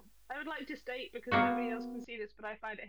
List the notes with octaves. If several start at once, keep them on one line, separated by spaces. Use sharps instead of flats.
A#3 B3 F#4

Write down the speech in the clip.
I would like to state because nobody else can see this, but I find it